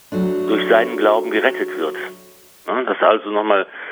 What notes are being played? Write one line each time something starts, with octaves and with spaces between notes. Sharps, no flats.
F#3 A3 D4